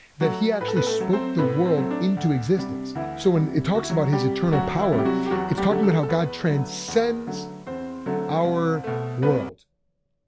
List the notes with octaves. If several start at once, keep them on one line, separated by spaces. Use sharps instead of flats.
F#3 A3 F#4
A2 B4
A4
B3 B4
A3 A4
F#3 A3
C4 C5
A2 B3 B4
C4
F#3 A3
D4
D2
C3 G3
D2 E3 E4
C3 G3
D2 F#4
E4
F#3 F#4
C3 G3 G4
D2 F#3 F#4
E3 E4
C3 G3
G4
F#3 F#4
G4
E2 F#3 F#4
G3 G4
D3 F#3 A3
A3 A4
A4
E2 B3 B4
D3 F#3 A3
E2
D3 F#3 A3
E2 C4 C5
D3 F#3 A3
C2
B2 A3
C2 B3 B4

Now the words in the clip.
that he actually spoke the world into existence. So when it talks about his eternal power, it's talking about how God transcends our world.